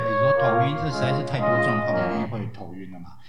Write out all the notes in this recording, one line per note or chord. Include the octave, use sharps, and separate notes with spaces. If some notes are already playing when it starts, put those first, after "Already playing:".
Already playing: C#5
A#3 F4
G#3 C#4 F4
G#3 C#4 F4 D#5
A#3 C#4 F4